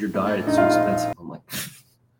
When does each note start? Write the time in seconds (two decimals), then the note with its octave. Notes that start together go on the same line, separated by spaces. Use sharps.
0.14 A2
0.44 A#1 D#4
0.58 F4
0.73 F3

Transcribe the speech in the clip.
your diet; it's too expensive." I'm like,